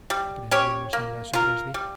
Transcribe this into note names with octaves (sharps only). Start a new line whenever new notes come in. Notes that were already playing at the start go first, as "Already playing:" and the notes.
G3
C#4 G4 C#5
A#3
F4 A#4
G3